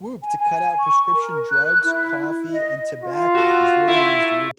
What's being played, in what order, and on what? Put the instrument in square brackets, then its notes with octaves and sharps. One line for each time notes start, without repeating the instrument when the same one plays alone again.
[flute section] G#5
G#5
C#6
A#4
F#6
E4
D#5
[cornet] F4
[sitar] F#4 A4
A3 E4